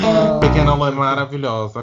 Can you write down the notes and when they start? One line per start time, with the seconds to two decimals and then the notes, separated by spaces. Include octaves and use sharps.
0.03 A3
0.42 B1